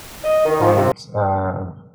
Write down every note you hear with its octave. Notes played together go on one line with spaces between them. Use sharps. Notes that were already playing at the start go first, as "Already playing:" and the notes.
D#5
D#3
F3
C3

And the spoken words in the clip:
Und äh,